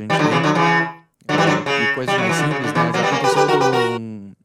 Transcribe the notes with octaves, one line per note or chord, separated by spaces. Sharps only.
E3 G3
D3 F#3
C#3 E3
D3 F#3
C#3 E3
D3 F#3
E3 G3
D3 F#3
C#3
G3
F#3
E3
D3
C#3
D3
C#3 E3
F#3 A#3
G3 B3
A#3 C#4
G4 B4
A#4
G4 B4
F#4 A#4
G4 B4
F#4 A#4